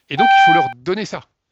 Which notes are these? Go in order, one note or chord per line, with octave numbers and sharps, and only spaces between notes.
G5